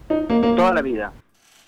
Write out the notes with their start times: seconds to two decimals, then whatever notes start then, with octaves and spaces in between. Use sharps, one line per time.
0.10 D#4
0.30 A#3
0.43 A#3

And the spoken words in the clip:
Toda la vida.